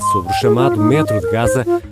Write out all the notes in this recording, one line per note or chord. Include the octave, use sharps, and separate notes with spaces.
C6
G5
G#4
F4
D#4
D#4
D#5
A#4
C5
F4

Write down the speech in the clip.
sobre o chamado Metro de Gaza,